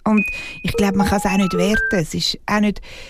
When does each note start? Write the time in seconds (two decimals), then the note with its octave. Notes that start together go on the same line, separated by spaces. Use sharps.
0.18 D#7
0.74 A#4
1.00 G#5
1.29 E7
1.42 E6
1.55 A4
1.74 G6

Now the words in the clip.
Und ich glaube, man kann es auch nicht werten. Es ist auch nicht,